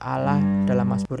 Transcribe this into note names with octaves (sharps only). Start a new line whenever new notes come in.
G2